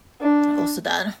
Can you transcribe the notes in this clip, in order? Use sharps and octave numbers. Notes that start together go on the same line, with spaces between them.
D4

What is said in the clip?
och sådär.